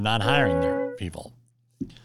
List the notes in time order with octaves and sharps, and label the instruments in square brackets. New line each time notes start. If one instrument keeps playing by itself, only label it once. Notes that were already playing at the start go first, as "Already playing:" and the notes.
[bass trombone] C#4 [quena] B4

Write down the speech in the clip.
not hiring their people.